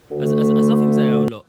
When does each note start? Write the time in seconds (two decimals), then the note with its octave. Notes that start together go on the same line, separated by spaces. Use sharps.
0.09 D2 D3 A3